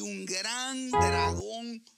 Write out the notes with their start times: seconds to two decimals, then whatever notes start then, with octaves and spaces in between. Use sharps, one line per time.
0.93 F2 G#4 F5 G#5 B5